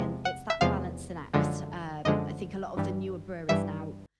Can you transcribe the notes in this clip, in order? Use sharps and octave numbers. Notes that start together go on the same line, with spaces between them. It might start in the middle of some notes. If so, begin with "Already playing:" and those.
Already playing: E2 C3 F3 G#3
F#5
E5
E2 C3 F3 G#3 F5
F#2 D3 F3 G#3
F#2 D3 F3 G#3 D#5
G2 E3 G3
G2 E3 G3 E5